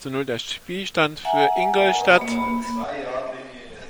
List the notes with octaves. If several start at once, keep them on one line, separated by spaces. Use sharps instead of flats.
E5 F#5 G#5 A#5
A#3 B5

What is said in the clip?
zu 0 der Spielstand für Ingolstadt. Zwei Yardlinie